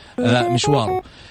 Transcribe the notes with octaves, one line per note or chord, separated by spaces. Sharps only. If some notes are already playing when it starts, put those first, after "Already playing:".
B3 B4
F#5
F4 F5
G#4 G#5
F#4 F#5